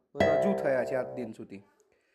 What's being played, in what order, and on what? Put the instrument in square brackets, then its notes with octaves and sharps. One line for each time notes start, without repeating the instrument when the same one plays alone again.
[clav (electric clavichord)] C2 [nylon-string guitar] E5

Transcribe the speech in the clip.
રજૂ થયા છે આજ દિન સુધી.